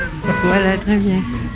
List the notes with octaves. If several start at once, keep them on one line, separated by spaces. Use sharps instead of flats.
F#3 G#3 B4